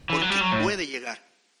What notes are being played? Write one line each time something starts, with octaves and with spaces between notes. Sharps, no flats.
E3
F#3
G3
F#3
A2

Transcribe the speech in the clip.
porque puede llegar.